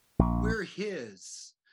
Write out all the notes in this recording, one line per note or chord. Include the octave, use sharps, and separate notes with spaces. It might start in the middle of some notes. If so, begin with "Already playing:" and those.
A#1